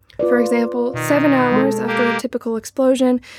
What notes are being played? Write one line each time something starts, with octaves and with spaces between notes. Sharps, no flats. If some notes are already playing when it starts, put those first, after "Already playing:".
F4 B4 D5
B2 D#3
G#3 A4
A#3 G4